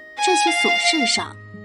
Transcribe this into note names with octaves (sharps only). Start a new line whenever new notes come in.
G#5
F5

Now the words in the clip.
这些琐事上，